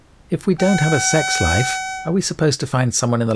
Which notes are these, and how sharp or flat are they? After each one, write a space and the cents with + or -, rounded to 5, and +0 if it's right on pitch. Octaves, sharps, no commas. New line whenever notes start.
F#5 +40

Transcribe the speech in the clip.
If we don't have a sex life, are we supposed to find someone in the